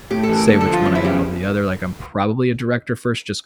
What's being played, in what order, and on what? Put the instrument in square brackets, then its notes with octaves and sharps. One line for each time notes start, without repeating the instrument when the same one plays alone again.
[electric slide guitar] A2 [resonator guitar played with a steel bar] G4
[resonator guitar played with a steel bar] A4
[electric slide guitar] E3
[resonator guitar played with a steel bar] A#4
[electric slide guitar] D3 [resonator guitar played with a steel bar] A4
[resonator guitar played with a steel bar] A4
[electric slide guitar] F3
[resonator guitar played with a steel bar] F4
[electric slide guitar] E2 [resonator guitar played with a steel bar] C#4
[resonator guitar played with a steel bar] E4
[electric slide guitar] C#3 [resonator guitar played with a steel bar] G4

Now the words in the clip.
say which one I am over the other, like I'm probably a director first, just